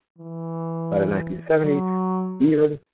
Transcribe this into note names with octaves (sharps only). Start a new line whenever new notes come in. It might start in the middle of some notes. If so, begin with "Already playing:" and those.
E3
F#3